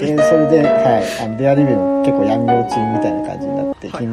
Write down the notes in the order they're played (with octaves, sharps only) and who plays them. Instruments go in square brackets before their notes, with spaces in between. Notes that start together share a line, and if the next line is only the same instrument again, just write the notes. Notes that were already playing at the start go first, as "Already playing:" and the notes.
[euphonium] A#3 [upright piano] D#5
[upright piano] E5
[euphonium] C#4
[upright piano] F#5
G#5
[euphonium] D#4 [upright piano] G#5
[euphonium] C#4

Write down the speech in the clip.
でそれで、はい、あのデアリビルも結構闇落ちみたいな感じになって、はいはい。